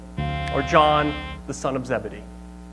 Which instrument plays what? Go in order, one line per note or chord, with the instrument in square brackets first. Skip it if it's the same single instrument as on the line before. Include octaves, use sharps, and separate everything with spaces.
[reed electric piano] D2 [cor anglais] C4 [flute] F5